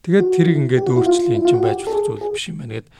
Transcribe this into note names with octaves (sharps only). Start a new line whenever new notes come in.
F#4
E4
G4
F#4
E4
F4
E4
F4
F#4
G4
A4
G#4
G#4